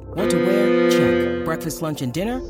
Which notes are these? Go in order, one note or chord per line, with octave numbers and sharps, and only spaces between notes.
F3 B3